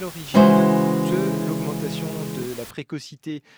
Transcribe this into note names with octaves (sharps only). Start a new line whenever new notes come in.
C#3 E3 G#3 E4 F#4 C5